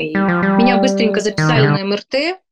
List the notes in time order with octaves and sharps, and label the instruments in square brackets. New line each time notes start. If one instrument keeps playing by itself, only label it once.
[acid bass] G3
F3
G3
D#3
C3
D3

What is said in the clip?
И меня быстренько записали на МРТ.